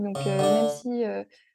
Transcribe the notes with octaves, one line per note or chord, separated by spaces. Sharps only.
C#3
D3 D4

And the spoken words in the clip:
Donc heu, même si, heu,